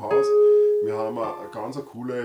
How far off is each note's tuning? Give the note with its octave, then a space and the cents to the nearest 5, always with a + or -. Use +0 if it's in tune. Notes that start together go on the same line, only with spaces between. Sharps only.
G#4 +10 C#5 +0
F4 +0 A5 +0 D6 +20